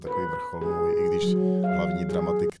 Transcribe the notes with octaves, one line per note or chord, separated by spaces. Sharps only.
B4
G#4
F#3
F5
G#4